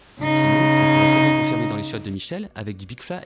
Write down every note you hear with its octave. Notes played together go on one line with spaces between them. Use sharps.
C#3 D#4